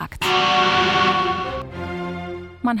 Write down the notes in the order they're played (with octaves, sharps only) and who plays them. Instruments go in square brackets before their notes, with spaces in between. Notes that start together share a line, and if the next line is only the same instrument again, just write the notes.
[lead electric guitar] E2 G3 [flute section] F#4